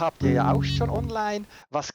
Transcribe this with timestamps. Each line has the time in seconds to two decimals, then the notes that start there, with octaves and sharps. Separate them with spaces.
0.21 C#2 F#2 C#3